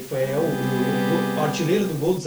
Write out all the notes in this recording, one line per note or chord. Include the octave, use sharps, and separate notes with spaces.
C3 G3 B3 G4 G#4 B4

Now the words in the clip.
foi é o, o, o, artilheiro do gol dos